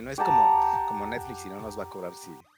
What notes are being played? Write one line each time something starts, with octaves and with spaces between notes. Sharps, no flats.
G4 F#5 A5 A#5